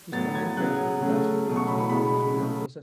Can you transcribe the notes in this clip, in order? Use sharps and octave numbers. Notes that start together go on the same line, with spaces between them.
A2 F#3 B3 A6
G#6
C#3 F#3 B3 F#6
C#3 F#3 A3
B2 F#3 A3
C#6
B5
B5
B2 G#3 B3 B5
C#3 F#3 A3